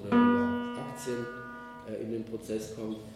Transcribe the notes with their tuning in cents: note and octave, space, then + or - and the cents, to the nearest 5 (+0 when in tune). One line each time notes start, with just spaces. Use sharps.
B3 -40